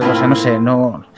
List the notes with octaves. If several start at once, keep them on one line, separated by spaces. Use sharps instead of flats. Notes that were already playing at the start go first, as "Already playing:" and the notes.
A2 D3 A#3 C4 E4 F4